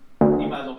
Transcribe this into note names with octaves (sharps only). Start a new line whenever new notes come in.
D2